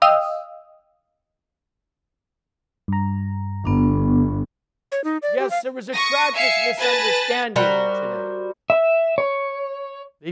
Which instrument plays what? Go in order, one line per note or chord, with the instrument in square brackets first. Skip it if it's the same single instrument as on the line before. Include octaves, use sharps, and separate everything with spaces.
[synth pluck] D#5 F5 G5 D#6 E6
[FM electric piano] G2 A#5
[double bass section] G1 [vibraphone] B3 D4
[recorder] C#5
D#4
D5
G4
F5
[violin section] C#6 D#6 A#6
E5 F5 G#5 C7 C#7
B4 G#5 A5 F#6 A6 A#6
[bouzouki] G3 F#4 A#4 C5
[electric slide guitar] E5
C#5